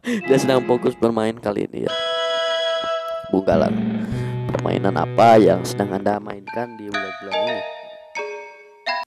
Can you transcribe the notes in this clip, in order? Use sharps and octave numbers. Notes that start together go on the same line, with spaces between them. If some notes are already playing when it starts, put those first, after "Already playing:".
F3 G#3 E4 F4 G#4 B6 E7
B4 E5 G#6
A#2 G3 A3
B2
A5 G6
E5 F5 D#6 F#6 G#6 D7
A#4 D#5 G#5 A5
A#4 E5 F5 G#5 A#5
G#4 D5 A#5 C#7
E5 F5 G5 B5 G#6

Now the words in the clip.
dia sedang fokus bermain kali ini ya. Bung Galang. Permainan apa yang sedang Anda mainkan di bulan-bulan ini?